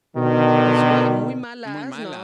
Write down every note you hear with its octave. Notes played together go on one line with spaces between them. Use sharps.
B2 D3 D#3